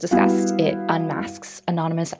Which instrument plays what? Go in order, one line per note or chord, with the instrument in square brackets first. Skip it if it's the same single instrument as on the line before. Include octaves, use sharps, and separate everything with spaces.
[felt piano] G3 B3 E4 F#4 F5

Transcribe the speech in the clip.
discussed, it unmasks anonymous